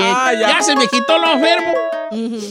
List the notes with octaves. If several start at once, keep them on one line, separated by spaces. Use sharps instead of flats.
B4
E4
D#5
G#4
C#5
C#5
G#4
E4 E5
A4
E4
C#5
D#4